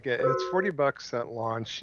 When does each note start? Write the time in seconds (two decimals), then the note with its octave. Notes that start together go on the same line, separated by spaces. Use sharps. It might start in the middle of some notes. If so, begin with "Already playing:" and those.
0.19 C5
0.23 A#4
0.27 F#4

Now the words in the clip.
Get it's forty bucks at launch.